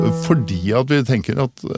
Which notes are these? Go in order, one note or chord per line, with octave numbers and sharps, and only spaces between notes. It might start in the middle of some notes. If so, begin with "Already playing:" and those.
Already playing: E3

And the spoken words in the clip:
fordi at vi tenker at